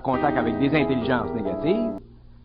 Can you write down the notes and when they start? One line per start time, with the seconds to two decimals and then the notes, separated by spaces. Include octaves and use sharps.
0.13 E2 D#4 G4
0.80 E4 G#4
1.01 G4 A#4
1.23 G4 A#4
1.45 G2 E4 G#4
1.61 G4
1.67 E4 G#4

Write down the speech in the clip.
contact avec des intelligences négatives,